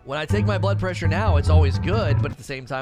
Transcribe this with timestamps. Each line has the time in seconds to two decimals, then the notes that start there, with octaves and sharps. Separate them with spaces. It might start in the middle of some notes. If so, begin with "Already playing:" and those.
0.30 G2
0.34 G#2
1.05 G2
1.27 E2
1.47 E2
1.51 F2
1.74 G2
1.93 G#2
2.10 A2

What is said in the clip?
When I take my blood pressure now, it's always good, but at the same time,